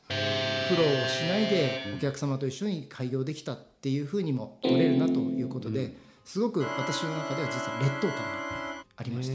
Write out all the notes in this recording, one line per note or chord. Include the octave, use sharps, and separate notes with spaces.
C5 E5
C3 D#3 F3 A3 B3 C4
C#4 D4 E4 E5 C6 F#6